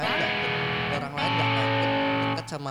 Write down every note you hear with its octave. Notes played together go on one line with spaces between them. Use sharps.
G#3 B3
C#4 A4